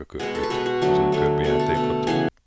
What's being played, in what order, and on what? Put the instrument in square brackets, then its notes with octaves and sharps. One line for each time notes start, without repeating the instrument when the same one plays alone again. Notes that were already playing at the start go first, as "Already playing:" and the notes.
[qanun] B2 G#3 B3 F#4
A4
B4
B2 G#3 B3 A4
F#4
D3 F#3 A3
D3 F#3 A3
B2 A3 G#4
A4
B2 A3
C#3 E3 B3 G#4